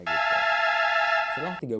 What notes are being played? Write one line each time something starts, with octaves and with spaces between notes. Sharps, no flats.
E5 F5 G#5 A5